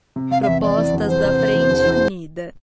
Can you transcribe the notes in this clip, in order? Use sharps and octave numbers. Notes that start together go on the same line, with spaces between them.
C3
C3 F5
F5
E2 E5
E2 D5
E3
E1
E1 C5
C3
E1
E3
E1
E3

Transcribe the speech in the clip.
Propostas da Frente Unida.